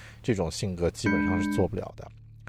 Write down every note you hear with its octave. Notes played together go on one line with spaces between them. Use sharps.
G#3 D4 B5 G6 C#7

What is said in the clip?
这种性格基本上是做不了的。